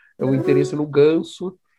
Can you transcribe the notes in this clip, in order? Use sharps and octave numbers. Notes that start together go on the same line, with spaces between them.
G#3
C#5
C5
E4
F#4